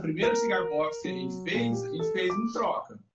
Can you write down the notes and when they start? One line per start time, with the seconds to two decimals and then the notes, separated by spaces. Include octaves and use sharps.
0.23 A#4
1.05 F#3
1.54 A#2
1.72 G4
1.99 A4
2.30 D6